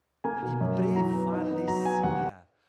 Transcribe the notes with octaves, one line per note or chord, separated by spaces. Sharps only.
A#3 G#5
B2
F#2
F#3
E3 A#5
B3
D#4
B3
F#3 A#5
B3 G#5
D#2 F#5